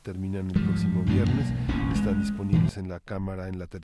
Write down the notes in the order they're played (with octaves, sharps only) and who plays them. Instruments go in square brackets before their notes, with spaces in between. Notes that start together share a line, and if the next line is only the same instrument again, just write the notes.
[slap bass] G#2 F3 G3
A1 F#2 G#3 D4
B1 F#2 A#3
E1 A1 F#2 C#4
G#3
G#2 E3